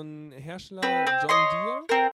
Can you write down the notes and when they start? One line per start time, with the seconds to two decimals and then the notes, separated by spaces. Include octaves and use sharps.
0.83 C4 B4
1.07 C4
1.29 C#5 D#5 C6
1.89 C4 A#4